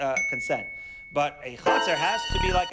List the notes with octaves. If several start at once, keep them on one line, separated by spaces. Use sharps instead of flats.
C#7
E4 A4 C5 A#5 F#6
D1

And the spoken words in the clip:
uh consent. But a chatzar has to be like